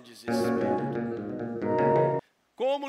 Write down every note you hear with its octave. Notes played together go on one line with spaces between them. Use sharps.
A#2 C#4 F#4 C#5 G#5
A#2
G#2 B2
A#2 C#3
A#2
G#2
B2
A#2
G#2 B2 F#4 A#4 D#5 A#5
A#2 C#3
C#3 E3